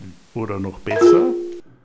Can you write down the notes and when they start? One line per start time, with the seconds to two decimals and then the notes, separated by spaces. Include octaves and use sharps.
0.91 E5
0.96 A#4
1.01 F4
1.06 G#4